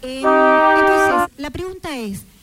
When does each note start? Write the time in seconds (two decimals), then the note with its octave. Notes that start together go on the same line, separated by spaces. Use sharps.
0.23 D#4 G4
1.11 D4 F4